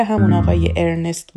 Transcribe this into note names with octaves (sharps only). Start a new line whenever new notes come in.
G#2
C#3
E2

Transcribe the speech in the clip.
همون آقای ارنست